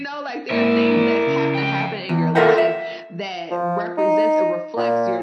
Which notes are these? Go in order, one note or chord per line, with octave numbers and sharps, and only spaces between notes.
G#2 A#3 E4 A#4 D5 E5
C#3
F2 G5
E2
F4 A4 A#4 E5 F#5 G5
E5
F3
D#4
A#2